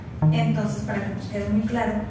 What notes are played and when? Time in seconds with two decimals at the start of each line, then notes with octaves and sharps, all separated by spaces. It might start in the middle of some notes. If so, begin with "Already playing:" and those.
0.22 D#3
0.61 C#3
1.00 B2
1.19 A#2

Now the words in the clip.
Entonces, para que nos quede muy claro,